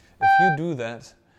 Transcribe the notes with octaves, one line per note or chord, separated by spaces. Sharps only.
G5